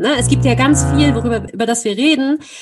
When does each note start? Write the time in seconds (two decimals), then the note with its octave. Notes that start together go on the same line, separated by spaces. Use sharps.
0.16 B1
0.66 E2 C#3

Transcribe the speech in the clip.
Ne? Es gibt ja ganz viel, worüber über das wir reden,